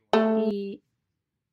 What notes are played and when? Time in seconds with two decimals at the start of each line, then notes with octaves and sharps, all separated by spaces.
0.13 A3